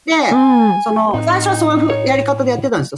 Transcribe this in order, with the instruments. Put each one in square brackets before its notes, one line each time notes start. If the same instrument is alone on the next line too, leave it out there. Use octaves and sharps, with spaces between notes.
[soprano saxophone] G#5
[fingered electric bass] A2 C4 [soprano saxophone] D#4
[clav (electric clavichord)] C#5